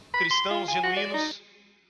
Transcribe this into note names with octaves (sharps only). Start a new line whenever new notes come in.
B5
C6
F4
G#5
F#4
D5
D#4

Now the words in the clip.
cristãos genuínos,